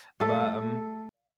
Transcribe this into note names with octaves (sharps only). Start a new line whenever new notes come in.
A3 A4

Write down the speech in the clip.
aber ähm,